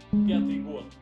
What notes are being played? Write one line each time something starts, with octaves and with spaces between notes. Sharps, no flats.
G#3
C#4